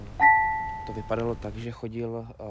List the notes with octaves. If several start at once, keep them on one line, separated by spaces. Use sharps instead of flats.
F#5 A5 A#6 B6